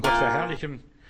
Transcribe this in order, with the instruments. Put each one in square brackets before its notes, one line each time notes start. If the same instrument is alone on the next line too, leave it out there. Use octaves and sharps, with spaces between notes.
[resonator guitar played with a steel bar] A#2